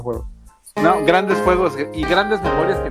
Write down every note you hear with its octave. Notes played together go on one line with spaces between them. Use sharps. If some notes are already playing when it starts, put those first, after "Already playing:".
G#3 D5
G#2 F4 C5
G4 G5
C#3 C4 D#4 A#4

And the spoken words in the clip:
juegos. No, grandes juegos y grandes memorias que